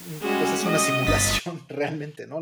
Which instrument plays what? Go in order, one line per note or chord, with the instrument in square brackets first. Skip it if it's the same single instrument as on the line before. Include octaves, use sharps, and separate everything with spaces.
[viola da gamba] G3 C#4 F#4 [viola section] G#3
[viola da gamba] A3 [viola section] D#5
[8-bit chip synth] G1 A6 B6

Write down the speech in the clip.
pues es una simulación realmente, ¿no?